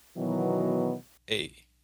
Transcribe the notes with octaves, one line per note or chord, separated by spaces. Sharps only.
B2 D#3 E3 F#3 B3